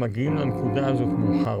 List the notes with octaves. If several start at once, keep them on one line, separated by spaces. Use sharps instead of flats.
G#1 G#2 F3 B3 D4
F#4
C#4 F4
G#1 G#2 F3 D4
C#4
B3 D4